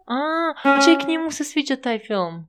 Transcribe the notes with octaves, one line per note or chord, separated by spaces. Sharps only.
C#4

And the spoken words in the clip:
A, ček, njemu se sviđa taj film.